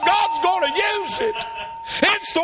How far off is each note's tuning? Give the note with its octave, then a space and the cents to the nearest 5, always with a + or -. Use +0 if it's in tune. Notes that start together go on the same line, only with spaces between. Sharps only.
A#5 -35